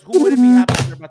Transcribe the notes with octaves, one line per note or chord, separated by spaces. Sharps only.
F#4
D4
G4
C#4
B3